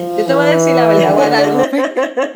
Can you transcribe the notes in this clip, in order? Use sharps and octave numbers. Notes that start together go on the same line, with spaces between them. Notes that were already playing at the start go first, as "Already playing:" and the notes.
Already playing: F3
E3
D3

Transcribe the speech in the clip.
Yo te voy a decir la verdad, Guadalupe.